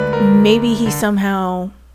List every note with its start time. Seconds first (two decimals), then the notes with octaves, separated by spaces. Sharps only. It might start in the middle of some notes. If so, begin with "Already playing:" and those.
Already playing: D2 D3 G#3 B4 D5
0.13 A#4
0.86 D3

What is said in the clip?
maybe he somehow